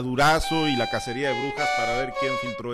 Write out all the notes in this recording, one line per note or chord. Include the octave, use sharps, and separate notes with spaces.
G5
G#4
D5 F#5
C#5 C#6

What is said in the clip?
Durazo y la cacería de brujas para ver quién filtró